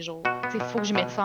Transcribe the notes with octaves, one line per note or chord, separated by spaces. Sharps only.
B2 F#4
B3
B2
G#3
B2